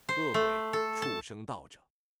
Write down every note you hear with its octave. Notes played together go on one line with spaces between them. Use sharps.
C5
A3
A4
A5